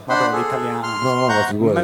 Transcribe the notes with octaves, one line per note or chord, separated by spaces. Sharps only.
D4 C5 F#5 B5 C6
G#4 A4
C6 F6
F#5 A#5 C#6 G6